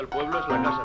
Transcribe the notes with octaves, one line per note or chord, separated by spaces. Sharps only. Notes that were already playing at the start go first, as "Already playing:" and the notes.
F#5
F#5 C#6 D#6 F6
A#2 C4 G4 F#5 A#5
A5 C#6 D#6 F6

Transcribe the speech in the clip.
el pueblo es la casa